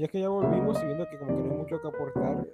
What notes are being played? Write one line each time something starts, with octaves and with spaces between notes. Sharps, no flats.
D2 C#3 F#3 A#3 E5
D#5
D5
D#5
F2 C3 D#3 D5
D5
A#4
B4
D2 C#3 F#3 B3 D4 B4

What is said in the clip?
ya, que ya volvimos y viendo que como que no hay mucho que aportar,